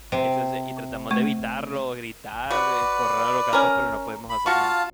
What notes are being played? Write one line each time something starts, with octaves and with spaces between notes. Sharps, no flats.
C3
A3 C#6
F#4 B4 D5
C#4 A#4
B5
F4 F#4 F5 A5 C#6